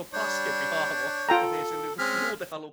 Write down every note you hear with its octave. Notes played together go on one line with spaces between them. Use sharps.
G3 D4 C#5 G6
F4 A4 G5 A#5
G#3 C4 C#4 F6 B6